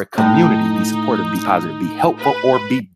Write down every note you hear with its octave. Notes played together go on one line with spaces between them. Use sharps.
A2 D#4
B4